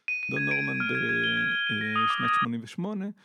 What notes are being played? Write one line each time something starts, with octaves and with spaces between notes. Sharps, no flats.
D#7
D#7
G#6
D7
D7
F6
G#6
G#6
G7
G#6
G#6
D#7
A#6
D#6
D6
G#6